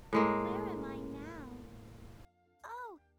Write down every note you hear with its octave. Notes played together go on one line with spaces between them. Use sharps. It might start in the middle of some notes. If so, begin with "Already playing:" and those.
A2 G#3 A#3